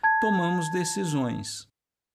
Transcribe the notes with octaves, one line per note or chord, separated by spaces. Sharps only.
A5 G#6